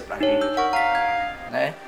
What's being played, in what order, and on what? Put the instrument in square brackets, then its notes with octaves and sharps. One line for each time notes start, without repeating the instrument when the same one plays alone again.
[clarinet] D4 [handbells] D#4 C#5
[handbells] E6 G6
[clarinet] A#4 [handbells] F#5 C#6
[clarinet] F5 [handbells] A#5 B6
[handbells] G#6